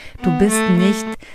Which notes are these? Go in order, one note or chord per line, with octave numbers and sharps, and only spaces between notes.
B3
A3
A3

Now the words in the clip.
Du bist nicht